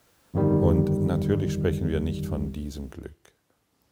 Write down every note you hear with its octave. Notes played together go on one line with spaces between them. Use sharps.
G1 F2 D#3 G3